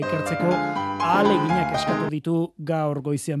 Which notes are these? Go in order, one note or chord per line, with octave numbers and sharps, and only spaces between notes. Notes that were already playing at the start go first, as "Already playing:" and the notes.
G2 C5 D#5
D5 F5
D3 F3 G#3
F5 G#5
G2 G5 B5
G#5 C6
D3 F3 G#3
G5 B5
D2 F5 G#5
D#5 G5
C3 D#3 G#3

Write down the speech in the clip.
iker ikertzeko ahaleginak eskatu ditu gaur goizian.